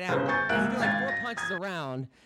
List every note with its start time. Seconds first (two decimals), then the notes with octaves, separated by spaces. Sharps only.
0.09 G1 C#3 C5
0.28 G#5 C#6 G6 A6
0.49 C#2 A#3 E5 G#5 F#6 D7
0.80 G#1 F5 G#6 A6
1.08 A#6
1.37 D#6 G#6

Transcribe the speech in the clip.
down. He threw like four punches a round,